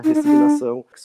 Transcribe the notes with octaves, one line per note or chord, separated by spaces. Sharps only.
D#4
D#4
D4